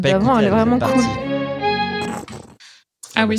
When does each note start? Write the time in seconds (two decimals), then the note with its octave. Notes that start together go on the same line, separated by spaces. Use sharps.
0.08 D#2 D#3 A#3
0.47 F#2 D#3 A#3
0.84 C#2 C3 F3 A#3 C4 C5
1.23 F2 C#3 G#3 C#4 C#5
1.61 F2 C#3 F#3 A#3 G#4 G#5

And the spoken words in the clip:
d'avant, elle est vraiment cool. partie. Ah mais oui.